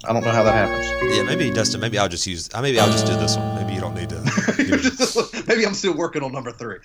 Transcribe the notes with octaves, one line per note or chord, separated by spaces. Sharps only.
A#2 C#5
A#1 G5
G1 B2 F#4
A2 F#3 G#3 G4 G5 D6